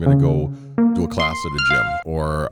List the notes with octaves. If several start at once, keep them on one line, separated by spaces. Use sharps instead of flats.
C#3
A#3
C6
F6
F5